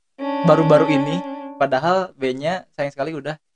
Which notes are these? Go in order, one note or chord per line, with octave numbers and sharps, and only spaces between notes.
C#4 D4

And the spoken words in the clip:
baru-baru ini padahal B-nya sayang sekali udah